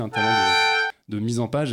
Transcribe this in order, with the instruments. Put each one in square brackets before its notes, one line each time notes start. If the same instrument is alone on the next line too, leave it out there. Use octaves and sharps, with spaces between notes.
[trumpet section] A4 F#5 G5